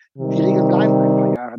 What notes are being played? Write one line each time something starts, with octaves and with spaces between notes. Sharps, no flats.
C3 D#3 G3